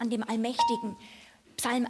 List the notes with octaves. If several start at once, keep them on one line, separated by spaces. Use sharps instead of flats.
A#5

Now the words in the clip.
an dem Allmächtigen. Psalm